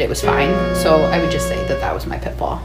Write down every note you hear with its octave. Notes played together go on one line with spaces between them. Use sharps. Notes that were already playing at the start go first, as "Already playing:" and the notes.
B2 F3 G#3 C#5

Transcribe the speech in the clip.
It was fine. So I would just say that that was my pitfall.